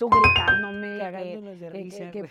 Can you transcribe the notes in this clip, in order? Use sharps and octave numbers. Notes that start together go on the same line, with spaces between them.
C6
D#7
F7
G6